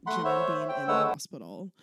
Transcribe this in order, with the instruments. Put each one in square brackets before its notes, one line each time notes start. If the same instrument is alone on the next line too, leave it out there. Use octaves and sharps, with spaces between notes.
[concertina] A3 F#5 B5 C6
C5 C#5 E5
G5
G#3 A3 B4 C#5 F#5 E6